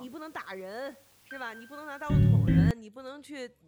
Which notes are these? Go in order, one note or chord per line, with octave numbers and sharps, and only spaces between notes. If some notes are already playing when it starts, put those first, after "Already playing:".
G6
A1 G2 D3 F#3 C#4
F#1 D#3 E3 C4